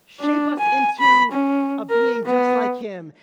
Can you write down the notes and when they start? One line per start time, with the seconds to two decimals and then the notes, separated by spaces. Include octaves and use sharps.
0.20 D4
0.59 G#5
1.00 B5
1.32 C#4
1.90 A#4
2.25 B3